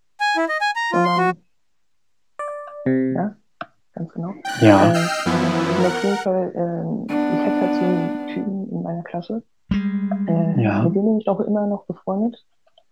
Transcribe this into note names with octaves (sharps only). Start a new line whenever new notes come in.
G#5
E4
D#5
G#5
A#5
F4
C6
F#4
D5
C3
G5 F#6
D#5 G5 E6 F6 G6 C7
F#2 E3 F3 B3 E4
A#4 F#5
B3 D4
G3 G#3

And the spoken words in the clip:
Sondern, ja, ganz genau. Ja. Äh, und auf jeden Fall, ähm, ich hatte halt so einen Typen in meiner Klasse, äh, Ja. mit dem bin ich auch immer noch befreundet.